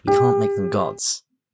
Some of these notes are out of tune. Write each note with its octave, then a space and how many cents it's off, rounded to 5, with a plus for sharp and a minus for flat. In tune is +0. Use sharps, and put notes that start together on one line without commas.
G4 +30